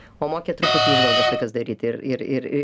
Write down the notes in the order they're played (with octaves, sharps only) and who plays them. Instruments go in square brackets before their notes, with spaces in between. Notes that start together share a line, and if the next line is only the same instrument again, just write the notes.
[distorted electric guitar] F#4 [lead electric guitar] D#5 E5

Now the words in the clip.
o mokė truputį išvalgas tokias daryti ir, ir, ir,